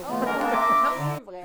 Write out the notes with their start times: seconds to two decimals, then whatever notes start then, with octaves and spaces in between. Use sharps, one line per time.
0.09 C#2 E3 A3 B3
0.25 G#3 A#3 C#4 A#4
0.40 A#3 C4 D4
0.53 E5 A#5 C6 D6
0.98 D3